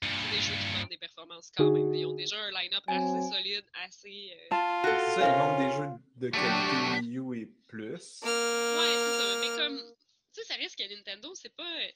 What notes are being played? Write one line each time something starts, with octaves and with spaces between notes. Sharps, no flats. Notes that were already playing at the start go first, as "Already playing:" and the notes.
G2 A#2
D3 D#4 F#4 G#4
F#3 C4 G#5
F4 A5
F#4 A4
C3 C#4 A#4 C5 F5
F#3 A3 D4 F#4 G4
A#3 F6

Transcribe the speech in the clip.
c'est des jeux qui demandent des performances quand même. Ils ont déjà un line-up assez solide, assez. euh, Ben c'est ça, ils montrent des jeux de qualité Wii U et plus. Ouais, c'est ça. Mais comme, tu sais, ça reste que Nintendo, c'est pas.